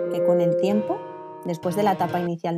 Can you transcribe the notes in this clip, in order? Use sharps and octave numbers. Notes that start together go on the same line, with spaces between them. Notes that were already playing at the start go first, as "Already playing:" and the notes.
Already playing: F3 G#3
D#3 F#3
D#3
D#3
D#3
F3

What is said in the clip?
que con el tiempo, después de la etapa inicial